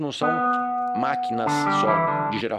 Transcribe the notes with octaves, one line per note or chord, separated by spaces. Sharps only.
B3
D3 D4
G3 G4
E3 E4
D3 D4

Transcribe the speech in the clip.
não são máquinas só de gerar